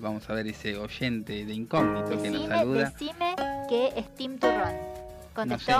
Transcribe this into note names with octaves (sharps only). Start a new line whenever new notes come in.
G#2 D#3
C#4 G#5
D#4 F#4